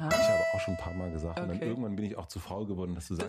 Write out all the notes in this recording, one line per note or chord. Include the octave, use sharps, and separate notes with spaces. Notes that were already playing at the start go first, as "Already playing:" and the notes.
E5 B5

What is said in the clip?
Habe ich aber auch schon ein paar Mal gesagt okay. und dann irgendwann bin ich auch zu faul geworden, das zu sagen.